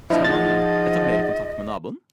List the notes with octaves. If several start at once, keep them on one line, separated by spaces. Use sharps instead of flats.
F3 D4 E4 D#5
D#4 G#4 F#5 A6